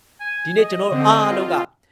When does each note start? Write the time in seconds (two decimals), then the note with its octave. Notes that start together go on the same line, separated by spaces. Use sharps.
0.20 G#5
0.58 D#5
0.91 D3 C4
1.31 F4